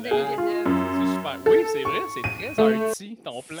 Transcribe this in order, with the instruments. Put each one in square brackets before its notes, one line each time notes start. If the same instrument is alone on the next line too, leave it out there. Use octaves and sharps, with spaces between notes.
[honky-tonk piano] G#4
F4
F#2
A4
C#6
D#7
A3